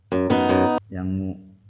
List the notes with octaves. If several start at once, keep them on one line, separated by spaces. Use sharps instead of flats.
F#2
F#2 B3 D#4
F#2